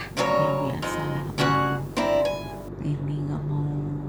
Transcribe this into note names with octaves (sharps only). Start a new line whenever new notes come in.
D2 G2 C#3 F#3 A#4 C#5
F2 G#3 D#4
D2 C#4 F#4 G#4 F#5
C4 D4 E4 A#4
G#5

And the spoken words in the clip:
ya biasalah orang ini nggak mau